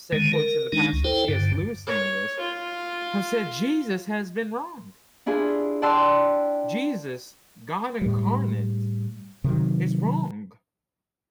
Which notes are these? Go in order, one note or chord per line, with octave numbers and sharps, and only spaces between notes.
D3 D#3 G#3
A#4
D#3 G#3 D4 D#4
C#2
E4 A4 C5 G5
G2 D3
C#5
F4
D4 E4 F4 G#4
D5 F#5 G5 A5 C6 E6
A2 G3
C3 D#3 F#3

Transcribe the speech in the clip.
said quotes in the past of C.S. Lewis saying this, have said Jesus has been wrong. Jesus, God incarnate, is wrong.